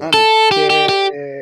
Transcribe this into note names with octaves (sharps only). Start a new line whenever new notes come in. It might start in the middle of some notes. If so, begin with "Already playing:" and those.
A4
G4
G4
G4